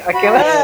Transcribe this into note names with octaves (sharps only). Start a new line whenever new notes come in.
F#4 B5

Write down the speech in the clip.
Aquela É.